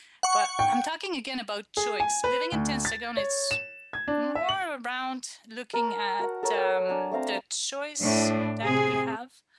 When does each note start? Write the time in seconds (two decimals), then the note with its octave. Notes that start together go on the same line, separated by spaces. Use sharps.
0.23 F#5 C#6
0.59 G5
1.77 G#4
2.00 G#5
2.24 B4
2.52 D2
2.85 A6
3.17 C#5
3.51 E7
3.93 G#6
4.08 D4
4.35 E5
4.49 F#7
5.73 A#4 A5 D6
6.19 F#4 A#4 F#5
6.43 A4 A#4 C#5
6.89 D4 G#5 A5
7.12 A3 C4 F5 A#5
8.00 A2 D4
8.64 C3 C4 G#4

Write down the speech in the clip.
But I'm talking again about choice. Living in 10 second, it's more around looking at um, the choice that we have